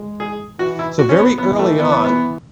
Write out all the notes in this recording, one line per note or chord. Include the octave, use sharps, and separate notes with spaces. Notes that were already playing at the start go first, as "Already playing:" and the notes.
Already playing: G#3
G#4
E3 F#4
E4
F#4
C#4
B3
E3 B3
A3
B3
B3
B3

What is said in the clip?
So very early on,